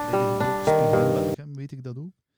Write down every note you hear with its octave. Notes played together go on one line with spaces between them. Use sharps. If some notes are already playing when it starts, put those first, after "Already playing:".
Already playing: D4
G3
D4
D#3
G2